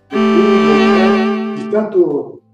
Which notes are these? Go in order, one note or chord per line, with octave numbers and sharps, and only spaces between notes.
A3 G4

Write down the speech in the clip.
do Google, né? De tanto